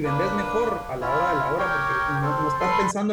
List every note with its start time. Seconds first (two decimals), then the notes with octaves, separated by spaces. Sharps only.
0.04 A#3 D4 B4
1.01 C#4 E4 F4
1.58 G4 A#4 C#5 G5
2.22 C4 A4 C5
2.60 G3 A4 B4 C6